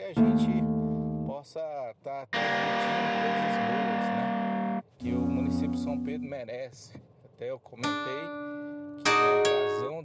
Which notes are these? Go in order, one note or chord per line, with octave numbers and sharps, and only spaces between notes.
D#2 A3
G3 A#3
F2 B3 C#4
D4
D#4 F#4 G#4 D5 A5
C#5